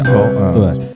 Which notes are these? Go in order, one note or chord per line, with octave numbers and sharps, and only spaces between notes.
C2 C3 B4 G6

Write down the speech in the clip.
金球，对，